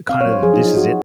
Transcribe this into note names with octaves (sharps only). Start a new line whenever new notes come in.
C4 F5
F#3 C#5
C5
F3 G#4
D#4
F3
F4
F3 F#4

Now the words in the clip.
kind of the, this is it